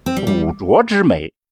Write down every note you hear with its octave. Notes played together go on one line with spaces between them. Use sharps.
C4
G3
G3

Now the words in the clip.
古拙之美